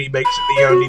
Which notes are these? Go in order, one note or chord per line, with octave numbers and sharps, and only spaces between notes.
B5
C#5
F#4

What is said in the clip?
he makes it the only